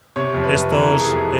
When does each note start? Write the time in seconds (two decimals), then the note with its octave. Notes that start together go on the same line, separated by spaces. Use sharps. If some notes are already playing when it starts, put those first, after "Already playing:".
0.16 C3 C#5
0.34 F2
0.44 B4
0.53 F2
0.72 E3 A#4
0.91 C3 A4
1.01 G#4
1.10 F2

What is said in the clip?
estos